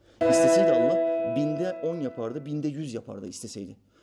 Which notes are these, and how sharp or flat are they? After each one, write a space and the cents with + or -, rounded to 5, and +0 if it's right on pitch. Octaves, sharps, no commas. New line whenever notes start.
B3 -5 E4 +0 B4 +20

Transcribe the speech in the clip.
İsteseydi Allah binde on yapardı, binde yüz yapardı isteseydi.